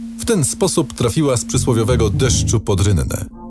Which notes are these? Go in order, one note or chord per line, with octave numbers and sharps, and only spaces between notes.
F#1
B2
D#2
A1 D3
D#2 G#2 A3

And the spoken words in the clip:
W ten sposób trafiła z przysłowiowego deszczu pod rynnę.